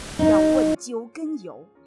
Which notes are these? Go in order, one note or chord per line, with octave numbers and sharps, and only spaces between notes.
D#4